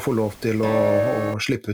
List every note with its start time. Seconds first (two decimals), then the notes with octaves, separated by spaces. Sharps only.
0.63 D3 G3 D#4 C#5